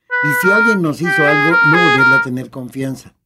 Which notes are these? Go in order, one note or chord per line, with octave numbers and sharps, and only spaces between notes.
B4
A#4
G4
G#4
A#4
G#4
A#4